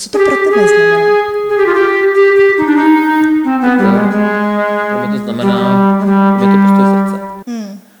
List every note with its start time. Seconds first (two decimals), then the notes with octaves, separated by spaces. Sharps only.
0.14 G#4
0.18 G4
0.51 G#4
1.49 G#4
1.58 G4
1.66 F4
1.75 G4
2.15 G4
2.36 G4
2.58 D#4
2.67 D4
2.76 D#4
3.44 C4
3.61 B3
3.78 G3
3.94 G#3
4.11 G#3
5.41 G3
5.56 G3
6.00 G#3
6.06 G3
6.39 G3